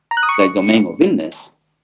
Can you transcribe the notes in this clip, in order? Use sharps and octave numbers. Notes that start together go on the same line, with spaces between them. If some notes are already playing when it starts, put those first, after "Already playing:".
A#5
F#6
D#6
C#6
C#7